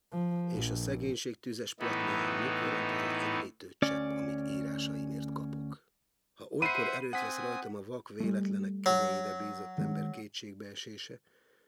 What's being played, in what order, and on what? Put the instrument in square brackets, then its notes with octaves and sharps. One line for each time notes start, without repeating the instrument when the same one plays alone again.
[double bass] F3
A#1
[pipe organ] A2 E3 B3 D#4
[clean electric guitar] D2 C#4 D5
[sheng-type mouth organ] C5 E5 F#5 [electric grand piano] B5 C7 [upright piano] D#7
[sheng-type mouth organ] C4 G#5 D#6 [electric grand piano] F#5 B6
[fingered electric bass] G3 A3
[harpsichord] F#3
[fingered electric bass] D#3 G#3